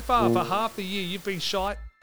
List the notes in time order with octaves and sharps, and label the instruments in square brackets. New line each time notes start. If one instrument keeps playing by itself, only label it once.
[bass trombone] A#2